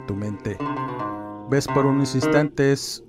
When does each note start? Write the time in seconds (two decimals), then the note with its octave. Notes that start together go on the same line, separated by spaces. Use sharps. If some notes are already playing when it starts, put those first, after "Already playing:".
Already playing: C3
0.60 D3
0.66 C3
0.76 C3
0.88 B2
0.99 G#2
1.68 C3
2.22 D#3